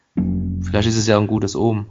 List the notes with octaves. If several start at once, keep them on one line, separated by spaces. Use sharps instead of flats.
F1 F#3 A#3 C#4